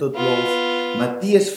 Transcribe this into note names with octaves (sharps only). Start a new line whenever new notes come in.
B3 F4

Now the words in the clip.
tot 12, Matteus